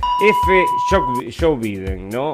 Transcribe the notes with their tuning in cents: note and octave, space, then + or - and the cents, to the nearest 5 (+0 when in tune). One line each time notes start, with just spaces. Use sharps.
B5 -5